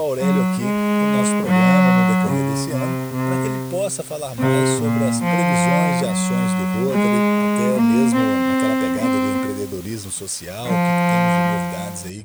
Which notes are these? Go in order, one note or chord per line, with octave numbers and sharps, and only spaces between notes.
F#3
G#3
F#3
C#3
C3
C3
C3
A#2
F3
F#3
G#3
A#3
C4
C4
F3